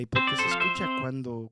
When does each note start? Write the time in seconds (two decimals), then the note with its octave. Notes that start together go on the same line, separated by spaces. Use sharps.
0.16 C4 C5
0.27 D5
0.39 A4 C5
0.45 F3
0.51 F5
0.60 C5 E5
0.75 C4